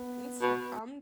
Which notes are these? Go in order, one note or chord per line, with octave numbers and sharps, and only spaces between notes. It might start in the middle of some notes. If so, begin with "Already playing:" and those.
Already playing: B3
B2